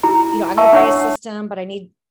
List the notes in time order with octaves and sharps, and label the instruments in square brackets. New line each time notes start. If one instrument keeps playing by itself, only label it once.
[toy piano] E4 G#4 A#5
E5 A5 C#6 E6
D4 C#5 F#5